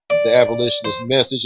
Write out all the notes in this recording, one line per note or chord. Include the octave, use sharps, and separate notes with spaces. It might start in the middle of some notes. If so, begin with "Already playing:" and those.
D5
C5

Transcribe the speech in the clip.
the abolitionist message.